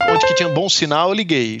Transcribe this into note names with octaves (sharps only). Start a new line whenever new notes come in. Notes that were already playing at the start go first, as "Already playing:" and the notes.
F5
A4
A5
C5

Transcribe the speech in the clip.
Onde que tinha bom sinal, eu liguei.